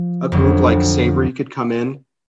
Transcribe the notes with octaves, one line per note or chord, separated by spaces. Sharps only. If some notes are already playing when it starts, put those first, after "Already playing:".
Already playing: F3
F2 D3 F#3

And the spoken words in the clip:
a group like Savory could come in,